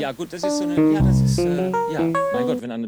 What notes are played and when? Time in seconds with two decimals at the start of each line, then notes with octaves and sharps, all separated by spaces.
0.43 D4
0.77 D#3
1.00 C2
1.38 F3
1.58 F#3
1.74 A#4
1.99 E3
2.15 C#5
2.34 B3